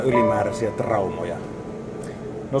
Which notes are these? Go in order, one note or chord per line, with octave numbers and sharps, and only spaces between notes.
D5 B5